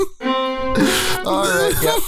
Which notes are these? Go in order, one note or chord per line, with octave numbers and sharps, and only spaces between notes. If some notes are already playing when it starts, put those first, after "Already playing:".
C4 C5
F#4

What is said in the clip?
All right, yeah.